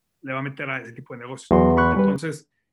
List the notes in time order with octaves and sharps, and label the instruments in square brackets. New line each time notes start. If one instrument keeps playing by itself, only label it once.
[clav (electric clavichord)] E2 [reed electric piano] F#3 F#4 C6
[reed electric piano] B5 C#6 F#6
G3 B4